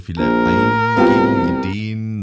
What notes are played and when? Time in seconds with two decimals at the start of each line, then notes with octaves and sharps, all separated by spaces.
0.19 A#1 A#4
0.96 C2 B3 F4 G4